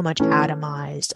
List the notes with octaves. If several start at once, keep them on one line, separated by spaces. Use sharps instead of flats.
E3 A3 C#4